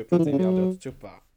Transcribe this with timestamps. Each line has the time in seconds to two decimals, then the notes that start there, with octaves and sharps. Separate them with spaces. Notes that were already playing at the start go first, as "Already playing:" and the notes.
0.12 F3
0.18 E3
0.25 D3
0.32 C#3
0.38 F#3